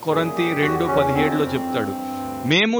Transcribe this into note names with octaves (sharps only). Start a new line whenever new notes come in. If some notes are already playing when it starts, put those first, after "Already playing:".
Already playing: A#2
F#2 G#4
F#2 G4
E2 F#4
E2 C#4
C#4
F2 C4
F2
G2
G2
D2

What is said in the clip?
కొరంతి రెండు పదిహేడులో చెప్తాడు మేము